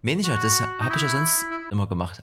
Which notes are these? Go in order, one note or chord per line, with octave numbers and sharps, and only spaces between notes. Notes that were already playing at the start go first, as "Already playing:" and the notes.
F#4
D#4
E4
E4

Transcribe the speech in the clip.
Ja, das habe ich ja sonst immer gemacht.